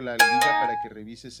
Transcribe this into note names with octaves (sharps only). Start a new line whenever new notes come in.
A#3 G#5
D#4